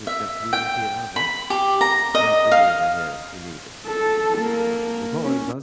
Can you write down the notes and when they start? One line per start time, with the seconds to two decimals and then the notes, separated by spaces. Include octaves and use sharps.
0.07 E5
0.53 G5
1.16 B5
1.50 G4
1.81 A#5
2.15 D#5
2.52 F5
3.87 A4
4.38 A#3
5.23 C#4